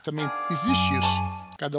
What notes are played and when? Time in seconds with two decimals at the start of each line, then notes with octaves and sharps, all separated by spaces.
0.18 D3 D#3 G#4 D5 F5
0.68 F#2 G#5
1.02 G#4 A5 C#6